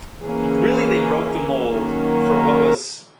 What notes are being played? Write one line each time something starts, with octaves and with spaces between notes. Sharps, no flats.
E3 A#3 C#4 G#4
D#3 F#3 A#3 C#4
A#4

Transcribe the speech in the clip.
really they broke the mold for what was